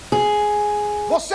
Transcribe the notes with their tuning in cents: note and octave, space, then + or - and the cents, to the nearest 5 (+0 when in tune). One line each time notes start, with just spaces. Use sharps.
G#4 +5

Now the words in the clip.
Você